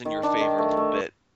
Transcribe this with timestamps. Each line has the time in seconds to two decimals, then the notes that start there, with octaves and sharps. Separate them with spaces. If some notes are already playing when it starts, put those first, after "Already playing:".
0.05 D#3
0.23 D4
0.40 D#3
0.58 A3
0.77 A3